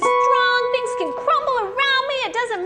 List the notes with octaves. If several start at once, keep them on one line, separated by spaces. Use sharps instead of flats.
B4 C#6